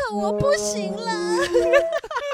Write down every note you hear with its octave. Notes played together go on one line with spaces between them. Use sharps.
G#3
F#3
F4
E5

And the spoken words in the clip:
我不行了。